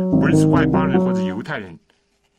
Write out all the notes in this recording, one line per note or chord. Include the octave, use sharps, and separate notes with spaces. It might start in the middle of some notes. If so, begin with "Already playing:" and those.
Already playing: F#3
G#1
D#3
C2
F#3
F#3